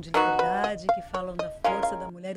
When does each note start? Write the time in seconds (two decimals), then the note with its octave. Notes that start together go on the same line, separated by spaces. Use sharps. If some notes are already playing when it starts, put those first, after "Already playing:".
0.14 F#3 B3 D#4 F#4 A#4
0.39 B4
0.64 D#5
0.89 F5
1.14 C#5
1.39 D#5
1.64 G#3 C#4 F4 A#4 F5
1.83 F5